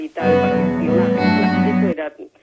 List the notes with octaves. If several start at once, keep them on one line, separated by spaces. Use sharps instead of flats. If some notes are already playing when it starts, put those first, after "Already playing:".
F#2 C#3 G3 B3 F#4
E2 B2 F#3
A2 G3 B3
G2 F#3 A3 D4 F#4
G2 F#3 B3